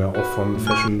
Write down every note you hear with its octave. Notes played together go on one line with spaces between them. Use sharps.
F#4 B4
A2
G#5 C#6 F6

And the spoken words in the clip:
ja auch von Fashion